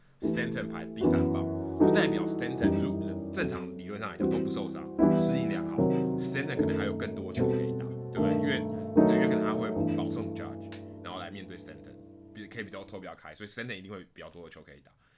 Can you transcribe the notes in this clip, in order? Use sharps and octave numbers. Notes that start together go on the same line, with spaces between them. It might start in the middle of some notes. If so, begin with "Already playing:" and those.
E3 A3 E4 G4
F#2 E3 B3 F#4
E3 G3 D#4 F#4 A4
F#2 E3 G3 D#4
F#3 C4 F#4 A4
E3 G3 C4 F#4
E3 G3 B3 E4
C3 D#3 F#3 C4
F#2 D#3 A3 D#4 A4
B2 G3 C4 F#4 A4
G2 D#3 A3
D#3 F#3 A3 D#4 A4
G2 E3 A3